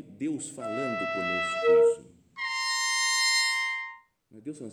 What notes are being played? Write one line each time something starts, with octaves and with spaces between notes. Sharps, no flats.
E5
A#4
A#5 C6